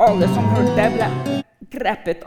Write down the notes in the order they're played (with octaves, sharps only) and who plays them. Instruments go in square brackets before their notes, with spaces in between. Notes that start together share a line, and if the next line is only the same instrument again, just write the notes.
[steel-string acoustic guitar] F#3
C3
G#2
B3
E3
F#4
C3
C#4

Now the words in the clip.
alle som hørte det, ble grepet